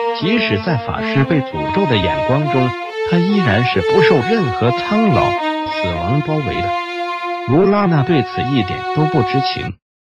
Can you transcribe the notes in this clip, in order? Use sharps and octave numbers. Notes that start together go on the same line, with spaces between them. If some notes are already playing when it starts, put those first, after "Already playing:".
Already playing: A#3
A3
A#3
A3
C4
D#4
F4
A4
F#4
A4
F#4
F4
F4
D#4
D#4
F4
F#4